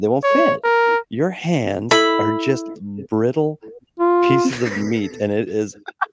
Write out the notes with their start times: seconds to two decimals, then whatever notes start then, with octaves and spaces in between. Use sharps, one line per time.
0.23 C#5
0.64 A#4
1.91 E4 A4 B5
4.00 F4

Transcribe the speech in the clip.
They won't fit. Your hands are just brittle pieces of meat, and it is